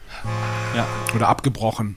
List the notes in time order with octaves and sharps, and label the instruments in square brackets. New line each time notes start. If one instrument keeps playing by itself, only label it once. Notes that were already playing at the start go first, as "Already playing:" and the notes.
[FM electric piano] A2 [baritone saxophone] F3 [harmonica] G#3 C#4 G#4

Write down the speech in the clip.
ja. Oder abgebrochen.